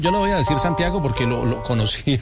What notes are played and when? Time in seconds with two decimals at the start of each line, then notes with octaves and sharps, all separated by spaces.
0.05 A#5
0.47 G3
1.16 B4
1.34 C#6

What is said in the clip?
yo le voy a decir Santiago porque lo, conocí